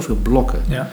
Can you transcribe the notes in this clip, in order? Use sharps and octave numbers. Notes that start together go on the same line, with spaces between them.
F1